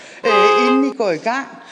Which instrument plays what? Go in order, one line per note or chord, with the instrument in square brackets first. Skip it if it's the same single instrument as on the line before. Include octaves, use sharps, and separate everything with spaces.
[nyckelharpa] G#4 C5